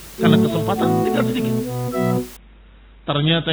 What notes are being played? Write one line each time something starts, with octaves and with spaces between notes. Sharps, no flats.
A2 F#3 A3
A2 A3 E4
A2 E3 B3 F#4
A3
B2
B2 A3
B2 B3
B2 F#3 B3 E5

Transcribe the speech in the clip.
karena kesempatan tinggal sedikit. Ternyata